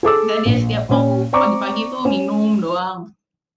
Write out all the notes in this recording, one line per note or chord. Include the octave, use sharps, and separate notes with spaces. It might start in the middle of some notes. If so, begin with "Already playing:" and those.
G#4 A4 D6 E6
A#1
A#2 C#4
C4 D5 A#5 C#6 D6
C#4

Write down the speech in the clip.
Misalnya dia setiap mau pagi-pagi tuh minum doang.